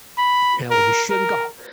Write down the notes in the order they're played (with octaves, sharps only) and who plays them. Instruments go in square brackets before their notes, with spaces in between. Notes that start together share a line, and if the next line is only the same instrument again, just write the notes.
[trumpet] B5
A#4
A#4